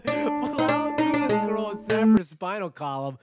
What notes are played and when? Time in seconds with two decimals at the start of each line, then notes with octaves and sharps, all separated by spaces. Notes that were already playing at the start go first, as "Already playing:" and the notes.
0.07 D4
0.58 D#4
0.69 D4
0.98 D#4
1.14 D4
1.29 G#3
1.90 A3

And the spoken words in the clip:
plow through this girl and snap her spinal column.